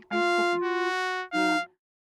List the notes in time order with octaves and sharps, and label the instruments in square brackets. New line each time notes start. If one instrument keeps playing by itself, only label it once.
[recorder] F4 [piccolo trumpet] F5
[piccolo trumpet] F#4
[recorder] D#4 [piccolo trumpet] F5